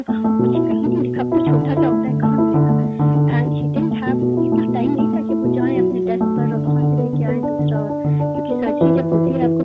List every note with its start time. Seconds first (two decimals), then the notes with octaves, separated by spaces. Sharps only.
0.08 A3
0.24 A3
0.39 B2
0.55 E4
0.70 A3
0.85 B2
1.01 B2
1.16 B2
1.32 E4
1.46 D3
1.61 D3
1.77 E4
1.92 A3
2.07 D3
2.23 A3
2.38 E4
2.54 D3
2.69 A3
2.84 A3
2.99 D3
3.15 D3
3.30 D3
3.45 D3
3.60 D3
3.76 A3
3.91 A3
4.06 B2
4.22 B2
4.37 E4
4.52 A3
4.68 B2
4.83 E4
4.98 A3
5.13 A3
5.29 E4
5.44 B2
5.60 E4
5.75 F#3
5.90 F#3
6.05 F#3
6.21 A3
6.36 D3
6.51 D3
6.67 D3
6.82 D3
6.98 B3
7.13 D3
7.28 B3
7.43 D4
7.59 D3
7.74 D4
7.89 D4
8.04 D3
8.19 D4
8.35 D4
8.50 B3
8.66 D4
8.81 E3
8.96 E3
9.12 E3
9.27 E3
9.42 E3